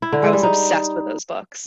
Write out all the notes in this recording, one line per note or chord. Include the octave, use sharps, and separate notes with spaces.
E4
D3
G#3
G3
D#4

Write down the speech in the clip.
I was obsessed with those books.